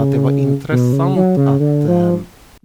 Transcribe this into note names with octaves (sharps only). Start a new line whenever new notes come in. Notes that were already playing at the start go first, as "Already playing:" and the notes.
Already playing: C#3
B2
C#3
F#3
C#3
D3
F3